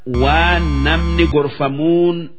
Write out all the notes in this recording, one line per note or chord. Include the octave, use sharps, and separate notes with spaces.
C#2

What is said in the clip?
waan namni gorfamuun